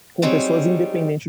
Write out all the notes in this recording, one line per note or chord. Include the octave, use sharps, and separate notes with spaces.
F#3 G3 C4 D#4 G#4 C#5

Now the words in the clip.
com pessoas independente